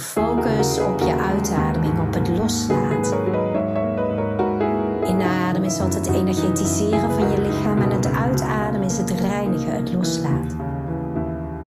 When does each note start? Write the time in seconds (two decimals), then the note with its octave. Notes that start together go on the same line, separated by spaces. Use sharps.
0.16 D#2 E4 G#4
0.37 F#4 A#4
0.45 C#3
0.59 F#4 A#4
0.72 C#3
0.80 G#4 B4
1.01 D#2 F#4 A#4
1.29 G#3
1.57 D#2
1.85 G#2
2.14 A#3
2.42 A#3
2.70 F#3 G#4 B4
2.91 G#4 B4
2.98 G#2
3.03 B4
3.12 A#4 C#5
3.26 F#3
3.33 B4 D#5
3.54 G#2 C#5 E5
3.76 C#5 E5
3.83 A#3
3.97 B4 D#5
4.11 G#2
4.18 A#4 C#5
4.39 G#2 F#4 A#4
4.60 E4 G#4
4.68 A#3
4.96 G#2
5.02 E4 G#4
5.19 G#4
5.23 C#3 D#4 F#4
5.52 E3
5.66 E4
5.80 F#2
5.87 E4
6.08 F#2 D#4 F#4
6.37 E3 D#4
6.65 F#2 E4
6.93 C#2 E4 G#4
7.10 B4
7.21 C#2 F#4 A#4
7.49 C#2 D#4
7.77 B2
8.05 C#2
8.34 B2
8.62 C#3
8.90 A#3
9.18 A#3
9.46 A#3 D#4
9.75 A#3
10.02 E3
10.31 D#2
10.60 C#3
10.88 E3
11.15 D#2 E4